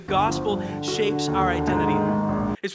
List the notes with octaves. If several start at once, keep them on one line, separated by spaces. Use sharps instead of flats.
G1
F3
G2
D3
D3 F#4
D3
D#2
D3
G#2
D#3
G#2
A#1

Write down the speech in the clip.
gospel shapes our identity. As